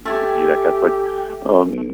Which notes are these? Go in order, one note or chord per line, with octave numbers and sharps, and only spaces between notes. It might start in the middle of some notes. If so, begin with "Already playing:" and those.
A3 G4 G#5